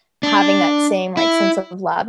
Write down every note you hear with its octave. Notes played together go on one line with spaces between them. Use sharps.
D4
E4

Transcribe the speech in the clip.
having that same like sense of love.